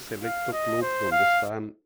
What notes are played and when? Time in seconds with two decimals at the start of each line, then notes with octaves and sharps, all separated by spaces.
0.23 F5
0.52 D#5
0.82 C5
1.11 F5